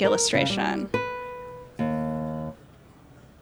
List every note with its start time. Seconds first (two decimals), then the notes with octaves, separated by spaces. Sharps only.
0.04 A#4
0.34 C#3
0.50 G3
0.94 B4
1.79 D#2